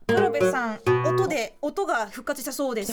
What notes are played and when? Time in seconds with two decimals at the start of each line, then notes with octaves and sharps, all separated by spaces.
0.09 A#3
0.17 G#3
0.40 F#3
0.87 B2